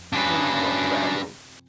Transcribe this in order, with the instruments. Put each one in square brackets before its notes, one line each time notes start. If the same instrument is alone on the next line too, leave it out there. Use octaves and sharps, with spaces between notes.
[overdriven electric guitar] C#3 F#3 [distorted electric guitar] D4 B4